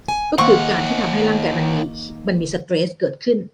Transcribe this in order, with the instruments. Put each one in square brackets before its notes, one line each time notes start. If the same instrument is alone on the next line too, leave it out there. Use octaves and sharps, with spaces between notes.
[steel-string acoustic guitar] G#5
[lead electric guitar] D#2 F#5 [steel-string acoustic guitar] D#3 A#3 [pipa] C4 C#6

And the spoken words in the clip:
ก็คือการที่ทำให้ร่างกายมันมีมันมีสเตรสเกิดขึ้น